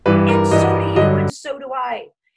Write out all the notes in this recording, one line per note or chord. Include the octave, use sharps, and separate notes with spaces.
G2 E3 G3 B4
A#4
G2 E3 G3 D#5
G2 D3 F#3 D#5